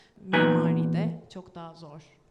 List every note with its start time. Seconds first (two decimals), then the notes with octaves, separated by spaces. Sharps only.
0.33 E2 A#2 D#4 B4 G#5 A#5